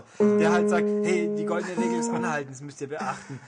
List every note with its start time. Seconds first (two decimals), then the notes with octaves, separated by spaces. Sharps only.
0.20 G#3
1.77 A#3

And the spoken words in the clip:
Doch, Anhalter. Der halt sagt, hey, die goldene Regel des Anhaltens müsst ihr beachten.